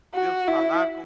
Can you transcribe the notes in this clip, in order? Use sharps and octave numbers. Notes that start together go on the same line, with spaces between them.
F#4
E4